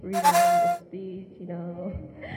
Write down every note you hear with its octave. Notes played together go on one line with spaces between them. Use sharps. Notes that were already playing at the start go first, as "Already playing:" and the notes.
F5
A5
F5